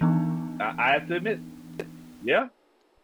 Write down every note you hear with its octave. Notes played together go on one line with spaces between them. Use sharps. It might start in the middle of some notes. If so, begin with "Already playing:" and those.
E3 B3 D4 D#4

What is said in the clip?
I, I have to admit, yeah,